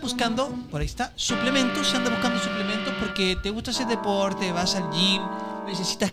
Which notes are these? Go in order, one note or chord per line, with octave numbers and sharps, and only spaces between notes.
B3
F#3 G3 D4 D5 F5 F6
G3 A3 D#4 E4